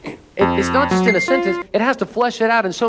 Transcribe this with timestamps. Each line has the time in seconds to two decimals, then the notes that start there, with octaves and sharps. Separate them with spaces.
0.41 F2
0.91 F#3
1.08 C7
1.28 F4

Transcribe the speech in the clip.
it, it's not just in a sentence, it has to flesh it out in so